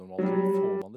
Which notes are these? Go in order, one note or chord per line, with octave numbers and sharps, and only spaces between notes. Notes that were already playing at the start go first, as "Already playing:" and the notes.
F#3
G3